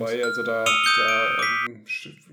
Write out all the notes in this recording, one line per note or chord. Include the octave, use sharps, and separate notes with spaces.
F6
D#6 E6 C#7 D#7 F7 G7
D#6 G6 C#7 G7
D7
D6 B6